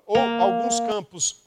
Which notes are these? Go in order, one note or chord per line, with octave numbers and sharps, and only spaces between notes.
A#3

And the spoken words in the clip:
ou alguns campos